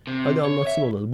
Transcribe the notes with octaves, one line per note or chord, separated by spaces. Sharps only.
C3
C#5
E5